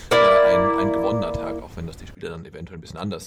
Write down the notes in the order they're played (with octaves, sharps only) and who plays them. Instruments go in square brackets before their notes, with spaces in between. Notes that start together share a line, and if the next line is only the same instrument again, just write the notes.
[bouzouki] A#3 E4 D5